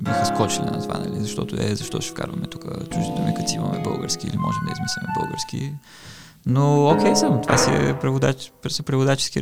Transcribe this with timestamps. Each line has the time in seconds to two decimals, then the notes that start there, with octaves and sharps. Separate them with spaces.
0.05 G#2 C#3 F3 F4 C#5
1.81 E3 F#4
2.91 D3 E3 F3 A3 B3 C4 F5
3.73 C3 G#4 D#5 F#5
4.37 C6
4.51 F#6
4.68 F#5
4.84 F#6
5.07 A5
6.46 C4
6.90 G#2 D3 F#5 A#5
7.48 E2 C3 D#3 E3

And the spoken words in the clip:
биха скочили на това, нали? защото е, защо ще вкарваме тук чужди думи, като имаме български или можем да измисляме български. Но окей съм, това си е преводач, са преводачески